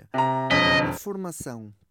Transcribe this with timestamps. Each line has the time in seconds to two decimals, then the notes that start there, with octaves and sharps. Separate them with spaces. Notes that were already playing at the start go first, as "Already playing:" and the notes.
0.14 C3 A#5
0.51 E1 F2 D#5 B6